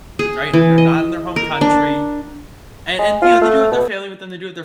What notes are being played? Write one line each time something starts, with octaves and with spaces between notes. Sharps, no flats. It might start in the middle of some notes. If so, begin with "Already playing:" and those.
G#4
E3
D#5
A#4
D4
G#3
F4
A3
B2